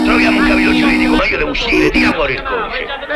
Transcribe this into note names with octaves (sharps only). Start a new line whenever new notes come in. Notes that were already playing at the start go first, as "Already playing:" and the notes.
Already playing: B3 D#4
D#4 F#4
B3 D#4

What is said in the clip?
troviamo un capito giuridico, ma io devo uscire, tira fuori il codice.